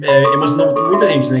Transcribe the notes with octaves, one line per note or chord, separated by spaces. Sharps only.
C#5 B5
A4 C#6
D4 E6
C#5
A4 C#6
D6
F#4 E5
D5
D4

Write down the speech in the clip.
é, emocionou muita gente, né?